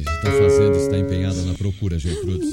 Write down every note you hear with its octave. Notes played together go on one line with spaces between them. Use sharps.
E5
C#3